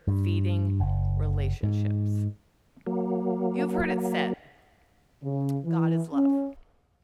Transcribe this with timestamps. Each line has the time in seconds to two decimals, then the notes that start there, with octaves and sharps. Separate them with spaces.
0.08 G2
0.80 F#1
1.63 G#2
2.87 F#3 A#3
5.23 C#3
5.64 E3
6.12 C#4